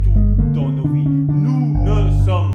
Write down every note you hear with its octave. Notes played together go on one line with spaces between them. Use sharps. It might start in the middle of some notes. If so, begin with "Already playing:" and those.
Already playing: G1
G#3
D3 A#3
C4
D3 D4
C#4
D3 D4
G1
G2